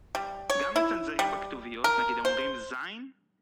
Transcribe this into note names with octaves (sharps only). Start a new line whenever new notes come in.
G3
C#5
E4
G3
A#4
C5